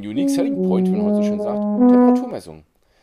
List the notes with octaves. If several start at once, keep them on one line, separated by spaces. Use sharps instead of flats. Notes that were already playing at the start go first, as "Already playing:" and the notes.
C#4
F#3
G#3
G#3
B3